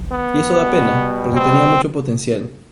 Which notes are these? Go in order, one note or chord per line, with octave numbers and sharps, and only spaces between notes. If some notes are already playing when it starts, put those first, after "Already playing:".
B3
B2 G3
C4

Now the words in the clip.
Y eso da pena, porque tenía mucho potencial.